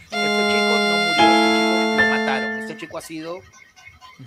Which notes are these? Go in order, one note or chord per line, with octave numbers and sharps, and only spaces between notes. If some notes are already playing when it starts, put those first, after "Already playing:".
G#3 F5
A3 E4 G#5 G7
A6